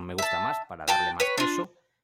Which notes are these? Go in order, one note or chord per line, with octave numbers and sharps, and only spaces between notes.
E5 A5
F#4 G5 A5
B4 C#5
D4 F4